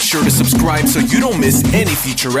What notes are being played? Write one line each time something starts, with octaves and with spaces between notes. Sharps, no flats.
E2 C3 G#3 A#3
A3 B3
A#3 C4
B3 C#4
A#3 C4
A#3 C4
B3
G2 D3 A#3 C4
B3 C#4
A#3 C4
F3 G3